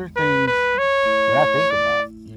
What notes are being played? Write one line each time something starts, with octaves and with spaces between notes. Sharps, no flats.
B4
B4
C#5
D5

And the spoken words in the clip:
are things that I think about, you